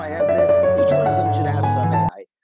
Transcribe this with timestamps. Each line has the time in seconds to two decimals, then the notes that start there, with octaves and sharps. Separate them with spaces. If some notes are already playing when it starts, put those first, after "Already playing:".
Already playing: F#2
0.11 A3
0.20 D5
0.29 F#2 E5
0.38 D5
0.48 F#2 D5
0.63 C#5
0.68 F#2
0.78 C#5
0.88 D3 E5
1.06 G#2 F#5
1.25 G#2
1.44 G#2
1.63 B3 G#5
1.83 E3
1.93 A5